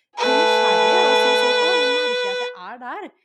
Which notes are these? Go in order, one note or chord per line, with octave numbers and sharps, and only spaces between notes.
A3 B4 G#5